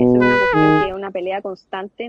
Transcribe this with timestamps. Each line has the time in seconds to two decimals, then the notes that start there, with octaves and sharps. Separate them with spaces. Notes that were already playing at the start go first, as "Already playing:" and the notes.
Already playing: B2
0.21 B4
0.54 D#3 G#4